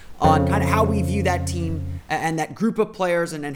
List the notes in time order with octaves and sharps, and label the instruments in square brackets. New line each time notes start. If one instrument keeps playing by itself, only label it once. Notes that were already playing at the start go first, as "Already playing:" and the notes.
[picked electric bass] F2 C#3